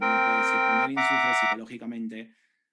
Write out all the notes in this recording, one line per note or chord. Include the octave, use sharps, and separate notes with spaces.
C4 A#4 G5
E5 F#5 A#5 D6